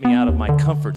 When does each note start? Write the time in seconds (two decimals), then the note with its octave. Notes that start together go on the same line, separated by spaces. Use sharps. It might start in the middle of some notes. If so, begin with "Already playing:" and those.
0.05 B3
0.29 D#2
0.49 D3